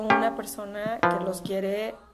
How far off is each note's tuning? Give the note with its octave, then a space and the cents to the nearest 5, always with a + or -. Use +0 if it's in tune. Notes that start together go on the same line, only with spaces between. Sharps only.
A#3 +0 C#4 -5 G4 +25
F3 -10 E4 -15 B4 +0